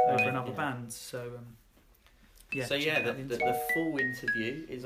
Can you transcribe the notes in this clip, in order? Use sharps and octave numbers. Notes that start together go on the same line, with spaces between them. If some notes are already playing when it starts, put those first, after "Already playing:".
Already playing: B4 D#5 F#5
D#7
E7
D#7
A#4 D#5 F#5 C#7
B6
A#6
G#6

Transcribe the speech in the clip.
I over mean, another yeah. bands. So um, yeah. so yeah, the, the, the full interview is